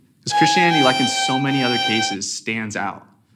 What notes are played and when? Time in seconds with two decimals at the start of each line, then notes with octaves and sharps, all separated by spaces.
0.31 G#5
0.71 G5
1.49 G5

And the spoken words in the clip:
because Christianity, like in so many other cases, stands out.